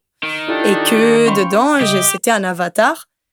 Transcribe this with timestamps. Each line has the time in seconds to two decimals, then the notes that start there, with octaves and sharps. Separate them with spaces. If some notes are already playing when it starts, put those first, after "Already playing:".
0.23 D#3
0.48 D4 E4 F4 G4 A4
1.26 C#4 C5 F5 G5 B5 C#6
1.81 C#3 G3 G4 D#5 E5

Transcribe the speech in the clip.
et que dedans, c'était un avatar,